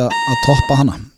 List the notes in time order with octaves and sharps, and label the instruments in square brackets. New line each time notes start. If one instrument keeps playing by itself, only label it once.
[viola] A#5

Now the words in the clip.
að, að toppa hana.